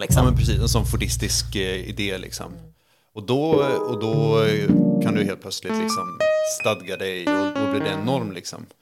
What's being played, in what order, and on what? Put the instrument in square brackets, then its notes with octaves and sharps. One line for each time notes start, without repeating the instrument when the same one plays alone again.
[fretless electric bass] A#1 E2 C#3 F#3
[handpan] D#4 G4 G#4 B4
D3
F#3
F3 G3 A#3 C#4 D4
[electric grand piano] A3
D6
D#5
D#7
D4
C#4
D#3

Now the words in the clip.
Liksom. Ja, men precis. En sån fordistisk eh, idé liksom. Och, då, och då kan du helt plötsligt liksom stadga dig och då blir det en norm liksom.